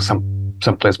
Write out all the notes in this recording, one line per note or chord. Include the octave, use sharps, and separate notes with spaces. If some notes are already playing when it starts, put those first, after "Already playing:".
Already playing: G2